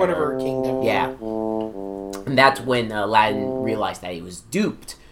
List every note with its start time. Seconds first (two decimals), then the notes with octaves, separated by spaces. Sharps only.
0.17 C3
1.21 A2
1.73 G2
2.25 G2
3.28 C3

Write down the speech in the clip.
Whatever kingdom. Yeah. And that's when Aladdin realized that he was duped.